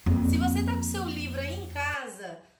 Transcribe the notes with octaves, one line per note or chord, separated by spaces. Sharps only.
F2 A#3